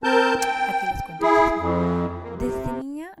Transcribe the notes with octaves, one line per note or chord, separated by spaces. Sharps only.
C4 A#4 A5 G6
G5
E4 G#4
F2
A#3
C3